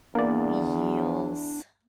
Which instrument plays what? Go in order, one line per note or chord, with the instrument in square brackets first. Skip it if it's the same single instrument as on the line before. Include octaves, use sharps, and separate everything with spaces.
[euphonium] E2 [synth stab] A#3 D5 [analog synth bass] D4